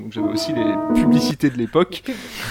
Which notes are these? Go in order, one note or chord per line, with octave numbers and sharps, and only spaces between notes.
D#4
E4
D#4
B3
B3